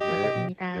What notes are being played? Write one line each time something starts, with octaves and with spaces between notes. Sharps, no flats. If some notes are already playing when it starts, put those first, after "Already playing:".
Already playing: G4 D#5
D#5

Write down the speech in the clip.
네. 고맙습니다.